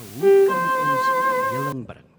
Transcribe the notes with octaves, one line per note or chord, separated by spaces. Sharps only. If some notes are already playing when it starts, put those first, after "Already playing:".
G4
C5